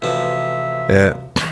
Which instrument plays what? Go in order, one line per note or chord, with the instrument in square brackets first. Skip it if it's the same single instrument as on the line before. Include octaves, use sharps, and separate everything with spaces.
[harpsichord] A1 F3 [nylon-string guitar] C3 F#4 B4 [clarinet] E5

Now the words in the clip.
Eh,